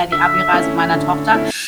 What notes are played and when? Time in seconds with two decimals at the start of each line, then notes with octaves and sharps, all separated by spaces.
0.12 D3 E5
0.53 A3 C#4 E4
0.94 D3
1.34 A3 C#4 E4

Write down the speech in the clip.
ja die Abi-Reise meiner Tochter.